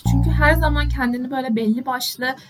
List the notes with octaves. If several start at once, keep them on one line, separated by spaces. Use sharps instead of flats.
A#1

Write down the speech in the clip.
Çünkü her zaman kendini böyle belli başlı